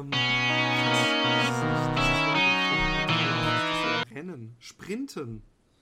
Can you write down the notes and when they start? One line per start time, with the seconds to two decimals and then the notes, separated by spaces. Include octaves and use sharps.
0.12 B2 C#4
0.50 D#4
0.86 A#3
1.24 B2
1.62 D#3
1.97 C#4 E4
2.35 F#3 D#4
2.72 D#3
3.09 A#2 E3
3.46 D#4
3.83 A#3